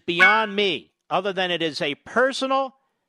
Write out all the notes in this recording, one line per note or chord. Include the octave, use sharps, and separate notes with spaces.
C#6 F#6 G#6 C#7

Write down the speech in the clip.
beyond me, other than it is a personal